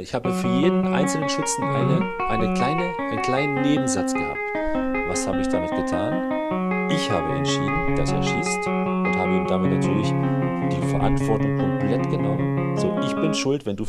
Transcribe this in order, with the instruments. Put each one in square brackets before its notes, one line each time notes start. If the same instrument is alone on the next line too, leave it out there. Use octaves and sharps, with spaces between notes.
[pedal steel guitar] F#3
F#3
F#3
F#3
C#4
C#4
A#4
C#4
F#3
A#4
F#4
F#3
F#4
A#4
C#4
F#4
G#4
C4
C4
C4
G#4
G#4
D#4
C4
G#4
C4
C4
D#4
C4
D#4
C4
D#4
F#3
G#4
C#4
G#4
C#3
C#4
G#4
C#3
F#3
G#4
G#4
F#3
F#3
G#4
F#3
F#3
C#3
F3
C#3
C4
F3
C#3
C#3
C#3
C#3
C#3
C4
C#3
F3
C#3
C#3
F3
G#3
C#4
G#3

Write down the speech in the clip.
Ich habe für jeden einzelnen Schützen mhm. eine, eine kleine, einen kleinen Nebensatz gehabt. Was habe ich damit getan? Ich habe entschieden, dass er schießt und habe ihm damit natürlich die Verantwortung komplett genommen. So, ich bin schuld, wenn du mhm.